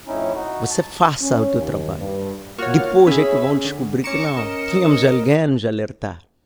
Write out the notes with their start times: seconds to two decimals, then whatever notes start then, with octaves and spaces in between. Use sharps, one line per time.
0.07 F2 A2 C#4 D#4 E4
0.35 D#4 F#4
0.71 A5
1.21 C#4
1.58 D#2
1.98 G2
2.59 A#3 F4 F#4 C#5 F6
3.07 C#4 G#4 E5 B5
3.65 D3
4.04 C#4 A#5 C#6 D6 C#7 E7
4.37 A#4 D#5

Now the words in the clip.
Você faça o teu trabalho. Depois é que vão descobrir que não. Tínhamos alguém a nos alertar.